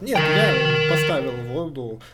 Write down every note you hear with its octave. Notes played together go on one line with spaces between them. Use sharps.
A#4 G5